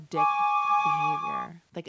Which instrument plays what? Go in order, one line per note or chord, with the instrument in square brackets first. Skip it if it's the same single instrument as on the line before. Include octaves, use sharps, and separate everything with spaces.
[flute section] G#5 C#6 D6